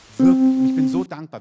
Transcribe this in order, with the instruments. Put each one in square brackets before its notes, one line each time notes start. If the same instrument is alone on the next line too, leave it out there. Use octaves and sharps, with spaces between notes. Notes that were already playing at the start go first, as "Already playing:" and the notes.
[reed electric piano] C4